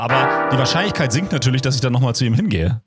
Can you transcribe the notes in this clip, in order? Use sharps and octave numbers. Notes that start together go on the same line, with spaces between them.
E3 B3 C#4 D4 G4 A#4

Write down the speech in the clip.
Aber die Wahrscheinlichkeit sinkt natürlich, dass ich dann nochmal zu ihm hingehe.